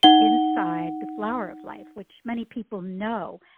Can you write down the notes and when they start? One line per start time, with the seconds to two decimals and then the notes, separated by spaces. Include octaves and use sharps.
0.03 D#4 F#5 G7